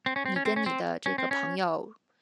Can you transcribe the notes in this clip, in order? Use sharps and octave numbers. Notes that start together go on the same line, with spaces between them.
C4
C#4
C4
C#4
C4
C#4
C4
C#4
C4
C#4